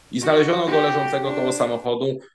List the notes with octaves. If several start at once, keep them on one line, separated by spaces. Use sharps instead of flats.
F#4
F#4 G4
D4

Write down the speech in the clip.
I znaleziono go leżącego koło samochodu.